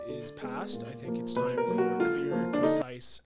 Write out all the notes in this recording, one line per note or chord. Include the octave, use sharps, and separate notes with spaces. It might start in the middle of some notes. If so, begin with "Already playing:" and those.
Already playing: D5
D3
G#3 B3
A#2
F3 A#3
B2 B4
A#4
F#3 A#3
F#4
D3 F4
F3 A#3
D4
D3 D#4